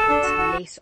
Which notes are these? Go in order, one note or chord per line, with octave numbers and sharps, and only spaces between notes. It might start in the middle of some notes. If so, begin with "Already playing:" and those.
Already playing: A4
D4
F#4
F#4